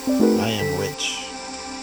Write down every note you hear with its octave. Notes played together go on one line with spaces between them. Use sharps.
C4 D5
A3 D#4 F#4 G#4 A#4 B4
G#5 D7
D3 A4 B6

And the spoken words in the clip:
I am rich.